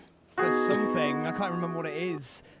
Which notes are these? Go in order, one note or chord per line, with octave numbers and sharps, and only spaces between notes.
B3 D#4 F#4 G#4